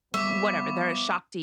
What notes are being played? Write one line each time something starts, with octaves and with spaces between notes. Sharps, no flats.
F3 G3 B3 E5 C#6 D6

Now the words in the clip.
whatever, they're Shakti.